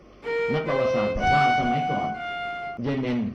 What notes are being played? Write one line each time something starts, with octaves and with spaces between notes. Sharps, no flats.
A#4
C5
F#5
F#5
F5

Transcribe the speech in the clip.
นักประวัติศาสตร์บอกว่าสมัยก่อนเยเมน